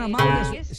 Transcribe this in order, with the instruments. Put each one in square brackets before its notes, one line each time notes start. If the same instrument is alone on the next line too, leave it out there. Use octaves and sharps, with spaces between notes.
[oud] C#3